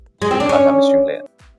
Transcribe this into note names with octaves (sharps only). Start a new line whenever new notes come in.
G#3
C4
D4
C#4